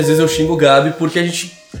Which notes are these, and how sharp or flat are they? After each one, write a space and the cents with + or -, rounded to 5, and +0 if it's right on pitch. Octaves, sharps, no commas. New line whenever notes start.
A#4 +35